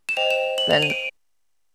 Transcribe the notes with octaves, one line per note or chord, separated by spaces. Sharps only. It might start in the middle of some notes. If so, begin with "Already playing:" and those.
E7
C5 D#5 G5 F7
E7
F#7
F7
D#7
D7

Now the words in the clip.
been